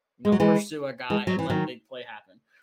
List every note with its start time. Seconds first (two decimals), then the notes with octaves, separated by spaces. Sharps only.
0.25 G#3
0.32 F#3
0.40 E3 G#3
1.10 E3 G#3
1.27 F#3
1.39 E3
1.50 D#3 F#3